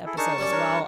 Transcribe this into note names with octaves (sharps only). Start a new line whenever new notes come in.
E4 G#4 A4
D4 D#4 G#4 A#4 A5 C#6
F#2 G3 C#4 D5
D4 A#4 C#5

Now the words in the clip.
episode as well.